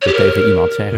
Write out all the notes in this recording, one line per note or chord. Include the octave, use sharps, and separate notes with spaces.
C#5
G4
A#4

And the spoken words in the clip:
tegen iemand zeggen.